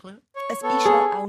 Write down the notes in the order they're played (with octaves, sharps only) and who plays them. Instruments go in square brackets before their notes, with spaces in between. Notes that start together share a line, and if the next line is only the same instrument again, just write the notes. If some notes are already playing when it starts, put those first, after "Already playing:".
[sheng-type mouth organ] C#5
B3 A4 C#5
[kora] G#4